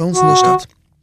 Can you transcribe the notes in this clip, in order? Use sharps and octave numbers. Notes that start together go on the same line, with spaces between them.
F#4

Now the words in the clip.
uns in der Stadt.